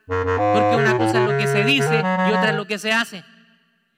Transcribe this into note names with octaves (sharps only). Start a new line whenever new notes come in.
F#2
F#2
G#2
C#3
B2
A2
B2
C#3
C#3
D#3
F#3
F#3
F#3
D#3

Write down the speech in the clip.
Porque una cosa es lo que se dice y otra es lo que se hace.